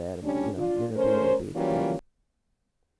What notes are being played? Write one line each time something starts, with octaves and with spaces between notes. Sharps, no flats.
D2 G3 C#4 D4
D4 F4
A3 C#4 A#4 C5
E3 F#3 G3 A#3 C#4 F4